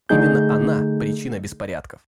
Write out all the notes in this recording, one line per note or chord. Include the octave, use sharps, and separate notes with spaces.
D3 A3 D#4 G#4 G6